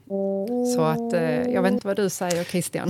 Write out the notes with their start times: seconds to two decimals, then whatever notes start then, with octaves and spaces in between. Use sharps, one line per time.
0.10 G3
0.47 B3
0.84 A#3
1.21 B3